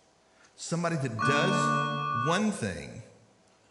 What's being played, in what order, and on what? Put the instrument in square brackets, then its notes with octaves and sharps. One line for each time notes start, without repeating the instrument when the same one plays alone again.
[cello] D3 A#3 [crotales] C#6 D6 F#6